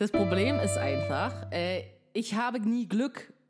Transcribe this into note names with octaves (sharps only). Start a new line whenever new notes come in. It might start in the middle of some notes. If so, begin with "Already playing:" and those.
G2 E4 D5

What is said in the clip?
Das Problem ist einfach, äh, ich habe nie Glück.